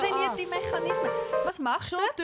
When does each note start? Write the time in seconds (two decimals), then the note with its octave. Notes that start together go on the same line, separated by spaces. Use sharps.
0.03 G4 A#4
0.56 A4 C5
0.73 A#4 D5
0.90 A4 C5
1.07 A#4 D5
1.33 C5 D#5